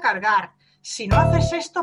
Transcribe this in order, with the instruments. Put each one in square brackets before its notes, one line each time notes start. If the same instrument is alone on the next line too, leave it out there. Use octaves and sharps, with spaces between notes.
[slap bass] D1 [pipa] C4 E5 F5